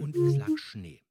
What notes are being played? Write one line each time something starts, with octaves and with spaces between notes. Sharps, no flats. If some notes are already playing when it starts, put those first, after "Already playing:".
C#3 F4
D#4